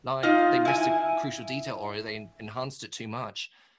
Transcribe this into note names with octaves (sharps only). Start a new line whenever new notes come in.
D#4 F4
E4 G#5